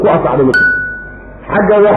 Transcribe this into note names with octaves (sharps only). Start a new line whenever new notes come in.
F#6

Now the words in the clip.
ku asaxday ma jirto. Xagga waa